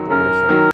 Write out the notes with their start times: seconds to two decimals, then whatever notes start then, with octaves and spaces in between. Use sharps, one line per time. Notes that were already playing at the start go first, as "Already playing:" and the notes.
Already playing: F#2 D#3 F#3
0.10 F#2 A#4
0.49 D#3 F#3